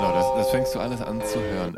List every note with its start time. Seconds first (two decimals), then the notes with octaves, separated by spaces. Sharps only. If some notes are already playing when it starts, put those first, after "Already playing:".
Already playing: C3
1.20 G#2